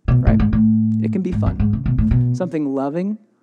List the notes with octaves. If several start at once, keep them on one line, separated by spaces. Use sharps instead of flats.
B2
A2
G#2
A2
G#2
F#2
G#2
C#3
B2
A2
B2